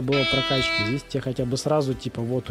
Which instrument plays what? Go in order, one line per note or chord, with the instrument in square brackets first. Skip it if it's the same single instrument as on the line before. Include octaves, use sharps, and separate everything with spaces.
[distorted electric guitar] E4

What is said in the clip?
было прокачки. Здесь тебе хотя бы сразу типа, вот